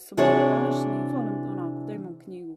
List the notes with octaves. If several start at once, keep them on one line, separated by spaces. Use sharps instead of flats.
C3 E3 D4 F#4 G#4 C#5